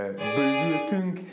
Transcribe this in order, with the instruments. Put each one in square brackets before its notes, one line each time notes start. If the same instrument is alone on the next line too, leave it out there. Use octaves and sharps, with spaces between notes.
[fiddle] G#4 D5